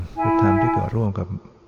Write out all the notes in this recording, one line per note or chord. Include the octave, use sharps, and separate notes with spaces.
E4 G#5